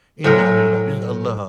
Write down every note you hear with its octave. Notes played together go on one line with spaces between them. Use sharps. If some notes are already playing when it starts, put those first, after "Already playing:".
A2 F#3 G#3 A#4